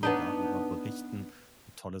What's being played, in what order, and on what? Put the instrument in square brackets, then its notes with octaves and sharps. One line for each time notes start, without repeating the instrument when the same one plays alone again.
[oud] B3 D4 D#4